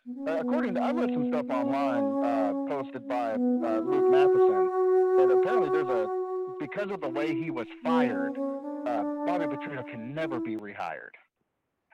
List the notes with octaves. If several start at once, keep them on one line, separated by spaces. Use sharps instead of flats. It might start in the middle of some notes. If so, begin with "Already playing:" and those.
B3
C#4
B3
B3
C#4
C#4
B3
E4
F#4
E4
B3
C#4
C#4
D4
E4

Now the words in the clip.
uh, according to I've read some stuff online uh, posted by uh, Luke Matheson that apparently there's a because of the way he was fired, uh, Bobby Petrino can never be rehired.